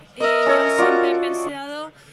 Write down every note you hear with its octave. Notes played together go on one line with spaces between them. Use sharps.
A#4 D#5 E5
C#4 A4 C#5
F4 F#4 D5